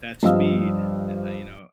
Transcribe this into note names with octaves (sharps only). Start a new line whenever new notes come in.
G2 F3 C4 D#5 F5 E6